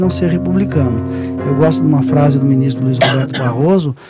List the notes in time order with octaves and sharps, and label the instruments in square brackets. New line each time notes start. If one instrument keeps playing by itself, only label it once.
[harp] F2 C3 F#3
F#2 F3 C4 F#4
G#2 F#3 C4 F4 G#4
A#2 F#3 A#3 D#4
C3 D#3 F#3
F3 A#3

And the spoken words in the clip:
não ser republicano. Eu gosto de uma frase do ministro Luiz Roberto Barroso,